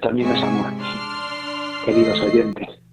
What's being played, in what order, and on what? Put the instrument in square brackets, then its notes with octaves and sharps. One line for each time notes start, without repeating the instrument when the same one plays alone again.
[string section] G#2 C3 G#3 E5 G#5 C#6
D4 C6 F6
G#1 A3 D#5 C7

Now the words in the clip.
también es amor, queridos oyentes,